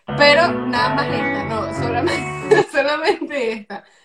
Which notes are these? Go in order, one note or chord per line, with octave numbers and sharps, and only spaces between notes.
C#2 B3
B2 A3
G1 A3
B3
G2 E3
C#4
F#1 E4
F#2 C#3
D2 F#4
D3 F#3 C#4